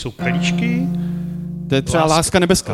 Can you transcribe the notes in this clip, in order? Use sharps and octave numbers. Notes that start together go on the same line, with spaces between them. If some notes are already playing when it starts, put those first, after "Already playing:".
D2 F3 F5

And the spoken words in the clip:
jsou pelíšky, To je třeba Láska- Láska nebeská.